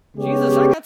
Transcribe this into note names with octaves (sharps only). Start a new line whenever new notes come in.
C#3 G#3 B3 G4 C#5